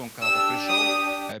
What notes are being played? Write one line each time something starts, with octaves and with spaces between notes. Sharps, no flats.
D4 G4 E6
D#6